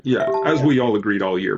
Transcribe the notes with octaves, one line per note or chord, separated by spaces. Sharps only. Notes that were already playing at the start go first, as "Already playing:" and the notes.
E5
G4
A5